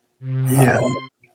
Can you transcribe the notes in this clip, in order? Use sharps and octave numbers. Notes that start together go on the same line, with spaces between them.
C3
C6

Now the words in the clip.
Yeah.